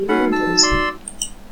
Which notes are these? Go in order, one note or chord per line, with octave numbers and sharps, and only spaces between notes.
C#4 D#4 F#4 F#5 B5
A5 E6
D5 C6 E6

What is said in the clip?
muito interessante.